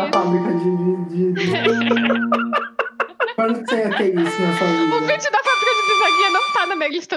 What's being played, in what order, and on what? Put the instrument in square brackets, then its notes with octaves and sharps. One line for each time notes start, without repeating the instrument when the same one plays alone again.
[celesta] F4 G5 A#5 [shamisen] D5
[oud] A#2 A#3
[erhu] A4
D6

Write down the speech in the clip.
série. fábrica de. de, de- de- Quando você ia ter isso na sua vida? O vídeo da fábrica de bisnaguinha não tá na minha lista